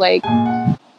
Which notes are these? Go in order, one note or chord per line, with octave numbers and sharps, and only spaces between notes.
A#2 G#3 G#5
F#5